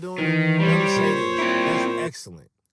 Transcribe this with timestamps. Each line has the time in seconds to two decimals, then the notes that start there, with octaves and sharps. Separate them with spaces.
0.18 D#3 E3
0.60 G3 C5 C#5
0.96 A#2
1.39 C4 E4